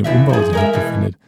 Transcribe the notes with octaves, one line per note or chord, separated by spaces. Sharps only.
F2 E3 E5
F3 G#4
G#3 A#4 E5
B2 E3